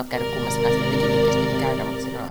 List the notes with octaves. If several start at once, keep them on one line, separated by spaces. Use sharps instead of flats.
G#1 C3 A#4 D5